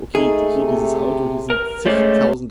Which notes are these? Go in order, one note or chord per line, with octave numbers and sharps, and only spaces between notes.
A3 D#4 G#4
C3
A#4
G#3 A3 C#4 C5 D5